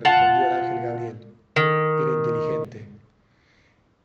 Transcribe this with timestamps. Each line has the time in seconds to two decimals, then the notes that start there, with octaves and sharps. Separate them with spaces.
0.05 F4 F#5 A5
1.56 D#3